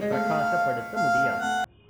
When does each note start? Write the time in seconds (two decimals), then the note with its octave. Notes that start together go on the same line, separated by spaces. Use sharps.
0.01 G#3
0.12 A3 F5
0.96 A3 F5
1.24 A3
1.38 A3 F#5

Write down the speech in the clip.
பிரகாசப்படுத்த முடியாது.